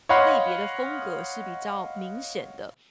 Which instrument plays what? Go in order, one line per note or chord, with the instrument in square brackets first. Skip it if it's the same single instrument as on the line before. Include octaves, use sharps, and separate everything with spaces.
[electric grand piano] C#5 D#5 F5 F#5 B5 C6